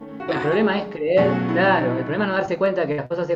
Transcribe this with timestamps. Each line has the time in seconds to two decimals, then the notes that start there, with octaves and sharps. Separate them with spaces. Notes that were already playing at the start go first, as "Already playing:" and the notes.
Already playing: D#3 A3 C#4
0.20 F#4
0.29 E4
0.36 F#4
0.52 G#4
1.17 B2 F#3 A3 C#4 G#4
1.32 F#4
1.49 E4
1.65 E4
1.77 D#4
1.91 E4